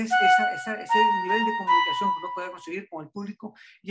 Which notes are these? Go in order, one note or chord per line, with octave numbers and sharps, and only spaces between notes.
F#5
A#5
A#5
B5